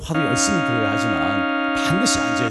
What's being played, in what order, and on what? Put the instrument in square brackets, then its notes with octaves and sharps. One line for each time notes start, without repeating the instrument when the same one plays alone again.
[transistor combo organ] C#4 D#4 F5